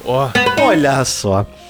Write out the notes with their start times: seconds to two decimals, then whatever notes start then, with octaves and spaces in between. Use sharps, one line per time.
0.35 B3
0.46 B4
0.57 D#4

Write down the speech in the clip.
Ó, Olha só.